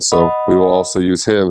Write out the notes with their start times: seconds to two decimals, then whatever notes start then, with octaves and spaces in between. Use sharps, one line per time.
0.12 D#5 F#5 B5 D#6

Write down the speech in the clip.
So we will also use him.